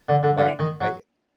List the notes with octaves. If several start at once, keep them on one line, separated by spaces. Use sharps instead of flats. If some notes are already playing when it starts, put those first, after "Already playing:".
D3
D3
D3
D#3
F#3